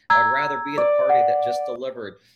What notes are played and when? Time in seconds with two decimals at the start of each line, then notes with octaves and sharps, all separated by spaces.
0.10 A#5 E6 G#6
0.78 D5
1.10 F#5